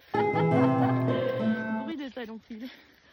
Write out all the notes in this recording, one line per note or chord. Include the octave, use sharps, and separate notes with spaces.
G#4
E3
C3
B2
C5
A3